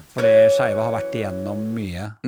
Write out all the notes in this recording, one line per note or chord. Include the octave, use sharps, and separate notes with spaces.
E3 F#3 C#4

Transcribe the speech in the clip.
For det skeive har vært igjennom mye